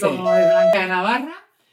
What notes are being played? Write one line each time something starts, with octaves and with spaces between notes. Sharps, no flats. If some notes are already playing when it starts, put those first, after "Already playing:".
E5